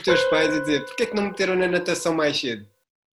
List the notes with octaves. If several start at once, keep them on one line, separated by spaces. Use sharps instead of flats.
B4 C5 F#6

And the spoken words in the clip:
teus pais a dizer porquê é que não meteram na natação mais cedo?